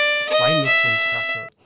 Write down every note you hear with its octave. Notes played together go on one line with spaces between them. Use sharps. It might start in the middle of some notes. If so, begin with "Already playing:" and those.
Already playing: D5
D#5
E5